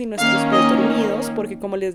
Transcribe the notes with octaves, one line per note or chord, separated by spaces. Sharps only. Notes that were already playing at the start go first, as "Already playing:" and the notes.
D#3 A#3 C#4 F5
D#5